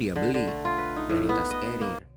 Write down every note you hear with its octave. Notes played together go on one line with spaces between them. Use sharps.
D3
D3
A3
F4
B4
D#4
A2
B3
D#5
A#3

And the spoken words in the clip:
dia beli dari tas carrier,